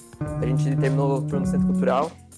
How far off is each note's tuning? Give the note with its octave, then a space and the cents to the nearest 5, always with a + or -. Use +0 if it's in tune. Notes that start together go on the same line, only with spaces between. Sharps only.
D3 +40
D3 +45
F#3 +0